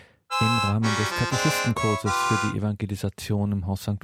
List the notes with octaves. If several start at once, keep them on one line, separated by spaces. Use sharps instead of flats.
C5 G#5 E6
F#3 G3 C#4
F3
G#3 C4 D4
E4 C#5
F4 G4 B4